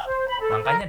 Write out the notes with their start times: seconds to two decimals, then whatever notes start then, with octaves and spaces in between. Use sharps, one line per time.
0.04 C5
0.28 B5
0.40 A4
0.64 A#4